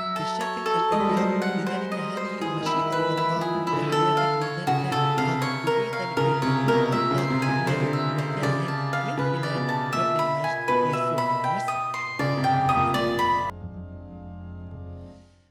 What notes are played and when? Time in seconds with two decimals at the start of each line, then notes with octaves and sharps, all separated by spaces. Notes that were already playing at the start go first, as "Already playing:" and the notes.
Already playing: F#3 E5
0.16 A4
0.41 C#5
0.66 A4
0.92 G#3 D#5
1.00 G3
1.09 F#3
1.17 G3 C5
1.42 F#5
1.66 C5
1.92 D#5
2.17 C5
2.41 E3 G#4
2.61 D#3
2.66 E4
2.79 D#3
2.92 B4
2.98 E3
3.17 E4
3.36 F3
3.41 G#4
3.55 F3
3.67 E4
3.73 D3
3.92 A4
4.17 F5
4.41 C#5
4.67 C#3 F#4
4.92 C#3 A4
5.17 C3 F5
5.42 C#5
5.67 A#4
5.93 F5
6.17 C#3 A#4
6.42 C3 C#5
6.67 B2 A#4
6.92 A#2 E5
7.11 C#3
7.18 C5
7.30 C3
7.42 G#5
7.49 C3
7.67 D3 C5
7.93 E5
8.18 C5
8.42 C#3 D5
8.68 A5
8.93 F5
9.17 C#3 B4
9.43 D5
9.55 B2
9.69 A5
9.93 A#2 E5
10.19 B5
10.44 G#5
10.68 B2 B4
10.93 E5
11.18 B5
11.44 G5
11.68 D#6
11.94 C6
12.19 C#3 D5
12.37 C3
12.44 G5
12.69 D#6
12.76 A#2
12.94 A#2 D5
13.19 B5